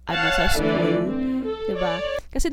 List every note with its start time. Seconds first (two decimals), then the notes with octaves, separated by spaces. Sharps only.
0.10 C#5 F5 F#5 A5
0.56 D3 E3 A3 D4 D5
1.03 C4
1.45 A4
1.75 C#5 D5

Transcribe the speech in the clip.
ano sa school, 'di ba? Kasi